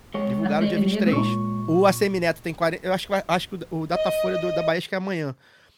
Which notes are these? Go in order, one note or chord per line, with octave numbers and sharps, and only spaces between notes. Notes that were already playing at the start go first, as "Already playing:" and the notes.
G#3 C#5
A#2 C#6
D#5
D#5